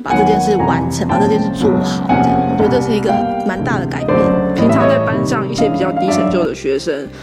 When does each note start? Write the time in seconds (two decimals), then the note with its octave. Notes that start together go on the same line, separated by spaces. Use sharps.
0.09 D#2 D#3 F#3 B3 F#5 G#5
0.59 F2 C3 E3 G3 G#5 A#5
1.09 C2 A#2 F3 G#3 C#4 G5 A5
1.60 C#2 B2 F#3 B3
2.09 E2 C3 F3 A#3 C#4 F#5 G#5
2.60 C2 B2 G3
3.08 B2 G3 A#3 F5 G5
3.58 D2 C3 E3 G#3
3.98 D#5
4.08 D2 C#3 F#3 A3 C5 D5
4.58 A2 E3 G3 D#5
4.69 E5
4.80 C#5 D#5
5.08 C3 D#3 G3
5.57 G2 E3 G#3 C#4 D#5 F5
5.97 F5
6.07 G2 D3 F#3 D5 E5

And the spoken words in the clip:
把这件事完成，把这件事做好，这样我觉得这是一个蛮大的改变。平常在班上一些比较低成就的学生，